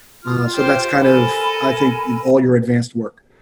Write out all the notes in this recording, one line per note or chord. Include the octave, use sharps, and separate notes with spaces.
F4 F6
G4 C5
A4 A#4 G#5 B5